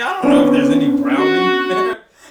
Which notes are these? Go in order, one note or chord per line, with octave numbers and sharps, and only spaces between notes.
B3 C#4 D4
F#4